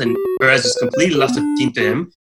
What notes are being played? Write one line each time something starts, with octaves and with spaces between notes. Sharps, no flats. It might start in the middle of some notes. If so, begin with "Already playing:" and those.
F#4
G4
F#4
G4
B4
B4
B4
C5
A4
G4
B3
D4
F#4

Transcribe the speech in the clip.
And Perez just completely left the team to him